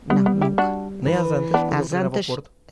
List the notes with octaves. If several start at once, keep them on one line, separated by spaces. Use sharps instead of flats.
G3 B3
B3
E4 G4
D4 F#4
E3
B3 D4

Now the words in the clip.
Não, nunca. Nem às Antas, quando Às ele Antas, ao Porto?